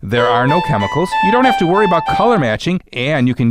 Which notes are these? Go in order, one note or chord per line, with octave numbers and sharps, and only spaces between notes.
B4
A5
B5
A5
G5
A5
G5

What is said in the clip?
There are no chemicals, you don't have to worry about color matching, and you can